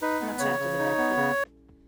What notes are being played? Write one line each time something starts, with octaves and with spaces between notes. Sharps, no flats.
D#4 B4
B3
C#3 C#5
C#3
D#4
B3
C#3